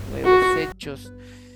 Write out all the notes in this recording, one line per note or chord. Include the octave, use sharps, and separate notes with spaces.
F#4